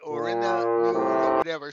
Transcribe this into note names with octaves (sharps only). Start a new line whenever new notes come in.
A#2
A2 C3